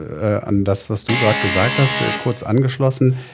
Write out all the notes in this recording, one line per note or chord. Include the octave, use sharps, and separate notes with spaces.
G#3 C#4